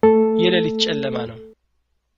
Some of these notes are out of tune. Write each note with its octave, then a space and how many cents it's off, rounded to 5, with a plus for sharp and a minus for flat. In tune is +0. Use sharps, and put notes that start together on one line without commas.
A3 +15 A4 +0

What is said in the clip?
የሌሊት ጨለማ ነው።